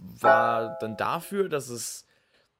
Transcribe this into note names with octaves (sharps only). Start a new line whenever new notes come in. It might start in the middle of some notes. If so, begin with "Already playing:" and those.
C5 E5 G#5 E6